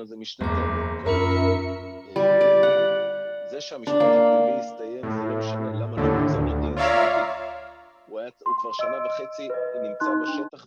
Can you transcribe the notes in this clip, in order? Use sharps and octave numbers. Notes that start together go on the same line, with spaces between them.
F#1 E2 A#5 D6
F#2 C#4 F4 A#4 E5 B5 C#7
G3
D5
F#5
D4
A#3
A2
D#2 A2 D3
D2
F4 C#5 D5 E5 F5 A#5
C6
D#5 E6 D7
B4 D#5
D#4 C6 F#6
D4